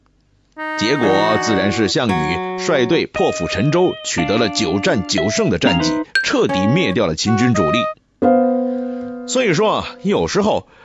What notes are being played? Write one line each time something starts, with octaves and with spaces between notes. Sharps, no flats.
D#4
E3 D4 F#4
F#3
D#5
D4 F5
E5
C4 C#4 G#4 F5 A#5
D#4 B4 C5 E5
G6
C#4
F#4
D#5
B3 C5 F5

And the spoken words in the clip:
结果自然是项羽率队破釜沉舟，取得了九战九胜的战绩，彻底灭掉了秦军主力。所以说，有时候